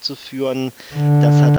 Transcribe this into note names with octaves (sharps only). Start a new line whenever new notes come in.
D3